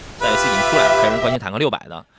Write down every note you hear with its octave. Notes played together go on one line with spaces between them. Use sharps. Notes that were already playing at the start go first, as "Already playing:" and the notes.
F4 G4 B4 E5